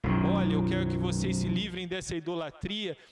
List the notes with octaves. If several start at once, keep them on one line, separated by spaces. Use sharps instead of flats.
B1 F#2 D#3